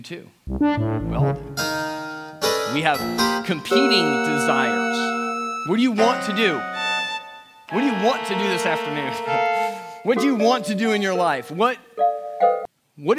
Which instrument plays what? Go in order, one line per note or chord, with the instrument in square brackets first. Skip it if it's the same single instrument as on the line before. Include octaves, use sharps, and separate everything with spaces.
[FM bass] C2
D4
A2
A1
C#3
[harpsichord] D#3 D#4 F5
C#4 D4 G#4 A4 B4 D#5
A#1 E5
A#3 G4 C5 B5 D#6
[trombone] A#3 [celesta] G4 C#5 [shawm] F#5 [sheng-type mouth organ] E6
[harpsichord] F#3 C4 [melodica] D#5 F#5
[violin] A5
[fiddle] A3 A#3 [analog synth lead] G#5
[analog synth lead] A#4
[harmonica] A4 F5
[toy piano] C#4 F#4 A4 D6
D5
F#5 C#6
A#4
A4 D5 F5
A4 B4 C5 D#5 F5 G5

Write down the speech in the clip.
too. We all do. We have competing desires. What do you want to do? What do you want to do this afternoon? what do you want to do in your life? What what